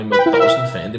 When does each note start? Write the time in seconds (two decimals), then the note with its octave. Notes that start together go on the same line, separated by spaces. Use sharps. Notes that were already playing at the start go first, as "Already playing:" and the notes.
0.12 B4
0.19 G5
0.26 E4
0.33 A#4
0.40 E5